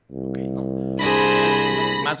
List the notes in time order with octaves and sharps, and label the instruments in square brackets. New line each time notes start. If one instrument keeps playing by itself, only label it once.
[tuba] C2
[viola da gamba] D4 G#4 C5 [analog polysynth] B5 A#6